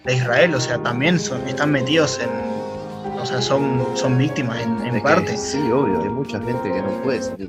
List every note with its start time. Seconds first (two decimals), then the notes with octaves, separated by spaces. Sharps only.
0.05 G#2 G3 G4
0.21 F3 F4
0.30 G3
0.38 D#3 D#4
0.55 D#3 G3 D#4
0.74 G3
0.80 G#2 G#3
1.05 G2 G#3
1.17 G#3
1.30 C3 F3 C4
1.42 C#3 C#4
1.55 F3
1.79 G2 C4 C5
2.05 G3 C4 C5
2.19 A#4
2.29 G#2 G#3 G#4
2.55 D#3
2.80 G#2
3.04 G#2 G3 G4
3.21 G3 G4
3.30 F3
3.38 G#3 G#4
3.54 F3 A#3 A#4
3.79 G#2 C4 C5
4.04 G#2 C#4 C#5
4.29 F3 C#4 C#5
4.54 F3 A#3 A#4
4.79 G#2 G#3 G#4
5.04 G3 G#3 G#4
5.29 F2 G3 G4
5.54 D#3 A#3 A#4
5.79 F2 A#3 A#4
6.04 A#2
6.29 F3 A#3 A#4
6.43 A#4
6.54 F3 C4 C5
6.70 C5
6.79 A#2 C#4 C#5
7.04 G2 C4 C5